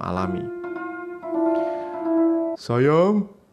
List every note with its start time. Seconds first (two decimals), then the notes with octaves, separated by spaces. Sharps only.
0.16 F4
0.64 F4
0.76 F4
1.22 E4
1.34 D4
1.46 F4
1.58 F4
1.93 E4
2.05 E4
2.17 E4